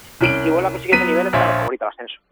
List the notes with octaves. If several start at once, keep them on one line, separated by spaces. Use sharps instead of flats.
C2 C#4 D7
F#3 B3 B6 D#7
A#1 F4 C5 C#5 E5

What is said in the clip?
y si vuelve a conseguir ese nivel es claro favorito al ascenso.